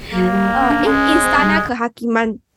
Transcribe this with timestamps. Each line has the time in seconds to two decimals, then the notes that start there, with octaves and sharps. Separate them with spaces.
0.13 F#3 A#3
0.30 G3
0.61 C#4
0.68 D4
0.79 D4
0.86 G#3 C#4
1.22 C4
1.40 G3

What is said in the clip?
呃，诶，Instana 可哈基曼，